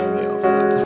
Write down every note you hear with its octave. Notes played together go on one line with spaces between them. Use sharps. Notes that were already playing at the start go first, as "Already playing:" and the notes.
Already playing: G#3 C#4 F#4
G#3 C#4 F#4